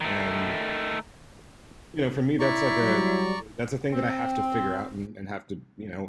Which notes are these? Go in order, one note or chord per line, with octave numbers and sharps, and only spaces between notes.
D#3 A3
E4 D5 A#5 C#6
F#3 G3
C4